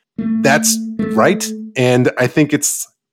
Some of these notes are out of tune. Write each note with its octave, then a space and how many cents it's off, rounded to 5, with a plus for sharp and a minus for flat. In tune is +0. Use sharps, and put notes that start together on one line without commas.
A3 +25
A3 -15